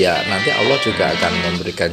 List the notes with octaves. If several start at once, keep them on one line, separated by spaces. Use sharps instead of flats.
D4
G4
A#4
D5
F2
A3
F#3